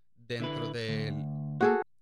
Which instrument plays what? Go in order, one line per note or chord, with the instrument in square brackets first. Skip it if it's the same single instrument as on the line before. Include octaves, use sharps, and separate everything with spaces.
[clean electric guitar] D3 E4 B4
D2
[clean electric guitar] A#3 [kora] F#4 G#4 A4